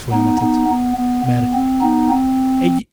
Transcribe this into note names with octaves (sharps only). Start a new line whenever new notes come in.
B3 D#4
B3 D#4
B3
B3
B3
C4
B3 D#4
C4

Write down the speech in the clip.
folyamatot. Mert egy